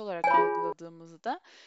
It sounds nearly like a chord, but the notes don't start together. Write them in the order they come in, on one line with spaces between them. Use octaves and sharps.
G#5 C#5 B5 F4 G#4